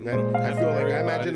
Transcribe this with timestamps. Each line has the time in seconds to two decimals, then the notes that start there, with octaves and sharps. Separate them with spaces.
0.12 A#2 G#3 C5
0.34 F5
0.57 D#5
0.73 C5
0.80 A#4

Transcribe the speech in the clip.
We That- don't I feel like I imagine it.